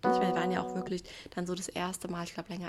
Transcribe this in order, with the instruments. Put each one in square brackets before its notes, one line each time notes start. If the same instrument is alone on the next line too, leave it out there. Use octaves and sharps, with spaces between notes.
[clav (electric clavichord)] F#3 B3 F#4